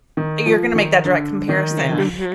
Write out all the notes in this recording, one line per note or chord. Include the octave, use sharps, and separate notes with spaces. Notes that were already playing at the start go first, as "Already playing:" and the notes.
D#3
F3
D#3
D3
D#3
D3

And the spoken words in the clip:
you're going to make that direct comparison yeah. mm-hmm.